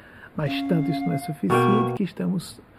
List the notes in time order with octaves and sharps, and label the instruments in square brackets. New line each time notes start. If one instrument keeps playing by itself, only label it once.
[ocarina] C#4 [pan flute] F5
[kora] B2 A#3 G5 [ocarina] B3 [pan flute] C#6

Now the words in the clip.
Mas tanto isso não é suficiente que estamos